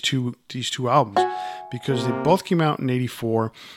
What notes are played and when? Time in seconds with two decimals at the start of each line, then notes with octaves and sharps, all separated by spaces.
1.16 F#4 E5 F#5 G#5
1.89 C3 A#3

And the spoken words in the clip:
two these two albums because they both came out in '84,